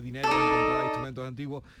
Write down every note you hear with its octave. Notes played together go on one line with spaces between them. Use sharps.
D#4 A4 D5